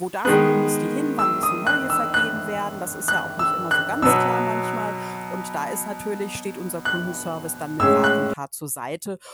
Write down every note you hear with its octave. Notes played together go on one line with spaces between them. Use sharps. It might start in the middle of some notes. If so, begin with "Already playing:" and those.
D#3 G#3 B3 F#6
E6
D#6
F#6
E6
F#6
F#6
E6
F#6
B2 F#3 B3 E6
F#6
A2 G#3 C#4 E6
F#6